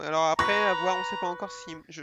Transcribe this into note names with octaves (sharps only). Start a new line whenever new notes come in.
B4 A#5 C#6 A#6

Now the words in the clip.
Alors après, à voir, on sait pas encore si. Je...